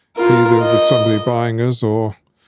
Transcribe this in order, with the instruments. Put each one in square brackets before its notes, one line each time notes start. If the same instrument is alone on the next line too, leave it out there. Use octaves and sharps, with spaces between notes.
[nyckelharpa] F4 A#4
D#5